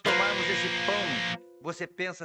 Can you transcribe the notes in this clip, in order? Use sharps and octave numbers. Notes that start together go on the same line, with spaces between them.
F3 A#3 F4 B4 C5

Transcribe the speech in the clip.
tomarmos esse pão, você pensa